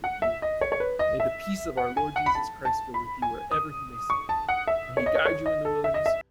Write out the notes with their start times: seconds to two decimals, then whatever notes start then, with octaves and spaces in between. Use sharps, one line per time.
0.04 F#5
0.22 E5
0.42 D#5
0.61 C#5
0.72 C#5
0.80 B4
0.99 D#5
1.20 E5
1.77 F#5
1.97 G#5
2.16 F#5
2.26 B5
2.35 A5
2.65 A5
2.94 B5
3.22 G#5
3.51 D#6
4.10 C#6
4.29 A5
4.49 F#5
4.67 E5
4.97 C#5
5.06 D#5
5.15 C#5
5.25 C#5
5.46 D#5
5.65 A4
5.84 E5
5.94 D#5
6.06 E5